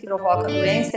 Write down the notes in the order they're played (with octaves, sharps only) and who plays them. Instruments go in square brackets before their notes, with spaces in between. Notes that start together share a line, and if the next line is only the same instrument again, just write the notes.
[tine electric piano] D5
G#2 A4
[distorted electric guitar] D4
[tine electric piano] D#3 B3
F3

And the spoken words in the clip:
provoca a doença,